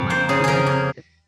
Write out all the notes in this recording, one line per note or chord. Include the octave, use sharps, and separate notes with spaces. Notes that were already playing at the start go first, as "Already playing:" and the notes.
Already playing: F2
A#3 C5
C#3 G#4
F3 G#4 A#4
A#3